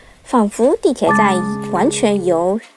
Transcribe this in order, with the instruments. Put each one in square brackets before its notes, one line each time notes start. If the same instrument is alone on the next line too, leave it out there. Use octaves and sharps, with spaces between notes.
[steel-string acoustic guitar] C#3 G#3 [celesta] A5 D6 A6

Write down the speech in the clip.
仿佛地铁站完全由